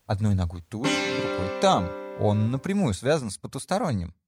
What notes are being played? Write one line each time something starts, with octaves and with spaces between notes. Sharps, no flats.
G3 C4 D4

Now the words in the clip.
Одной ногой тут, другой там. Он напрямую связан с потусторонним.